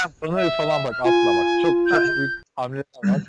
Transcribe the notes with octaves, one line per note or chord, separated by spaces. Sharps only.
E5
F6
F4 G#5
G6